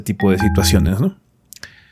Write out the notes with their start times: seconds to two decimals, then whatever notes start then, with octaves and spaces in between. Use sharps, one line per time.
0.20 G3
0.40 E2
0.61 E2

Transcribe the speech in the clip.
tipo de situaciones, ¿no?